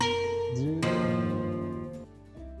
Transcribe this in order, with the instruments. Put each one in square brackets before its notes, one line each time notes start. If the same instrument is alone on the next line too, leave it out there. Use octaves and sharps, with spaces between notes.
[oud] A#4
D#2 F3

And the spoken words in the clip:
重、うん、